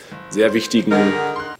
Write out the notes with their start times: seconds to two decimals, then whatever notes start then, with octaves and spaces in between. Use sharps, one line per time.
0.12 F#1
0.48 C5
0.91 D3 D#3 D#4 F#4 G#4 A#4
1.36 C6 F#6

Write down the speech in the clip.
sehr wichtigen